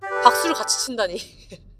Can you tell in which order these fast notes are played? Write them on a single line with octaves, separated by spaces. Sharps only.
G4 D5 B4 A4